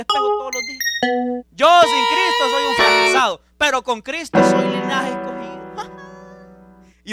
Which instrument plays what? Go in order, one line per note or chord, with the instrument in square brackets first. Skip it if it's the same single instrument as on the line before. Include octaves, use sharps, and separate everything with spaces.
[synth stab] G#4
C7
A#6
B3
[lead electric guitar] A#4 [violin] B5
[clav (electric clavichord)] A3 D5 [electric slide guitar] F#4 [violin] D7
[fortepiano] E3 F#3 G3 B3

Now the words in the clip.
espejo todos los días. Yo sin Cristo soy un fracasado, pero con Cristo soy linaje escogido. y